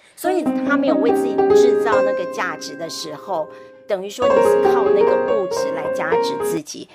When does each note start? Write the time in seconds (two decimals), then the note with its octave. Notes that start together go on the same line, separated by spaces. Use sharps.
0.24 D#4
0.46 C4
0.66 C#4
0.87 D#4
1.09 G4
1.38 G4
1.50 G#4
1.92 C5
4.22 C#5
4.30 C5
4.36 A#4
4.45 G#4
4.65 G4
4.86 G#4
5.01 A#4
5.07 C5
5.28 C#5
5.51 A#4
5.57 C5
5.85 C5
6.12 A#4
6.40 G#4